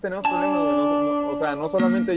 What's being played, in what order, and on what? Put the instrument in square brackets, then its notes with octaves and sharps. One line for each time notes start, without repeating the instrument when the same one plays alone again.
[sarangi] D4 [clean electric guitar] G#5 A5
[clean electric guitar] A#3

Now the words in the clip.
tenemos problemas, güey. No, no- o sea, no solamente